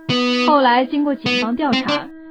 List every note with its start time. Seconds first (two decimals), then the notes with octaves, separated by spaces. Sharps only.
0.10 B3
1.26 B3
1.73 C4
1.88 D4